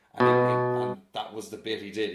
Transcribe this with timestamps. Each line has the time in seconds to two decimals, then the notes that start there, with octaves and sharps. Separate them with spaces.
0.20 B2